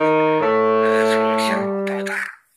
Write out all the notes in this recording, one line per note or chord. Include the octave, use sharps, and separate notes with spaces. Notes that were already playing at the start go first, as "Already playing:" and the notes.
Already playing: D#3 D#4
A2 A3
G3